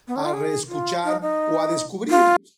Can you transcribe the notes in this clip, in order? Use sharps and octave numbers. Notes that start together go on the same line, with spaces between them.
B3
C#4
F4
G#4
F4
D#4
D#4
F4